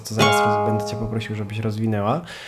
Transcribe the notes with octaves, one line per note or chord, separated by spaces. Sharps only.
G#3 F5 C#6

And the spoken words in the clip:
co zaraz roz, będę Cię poprosił, żebyś rozwinęła.